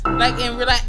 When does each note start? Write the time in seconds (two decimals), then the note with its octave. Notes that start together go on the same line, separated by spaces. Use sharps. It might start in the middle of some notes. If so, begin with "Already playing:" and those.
0.05 C2 E6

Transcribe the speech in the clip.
Like in real life,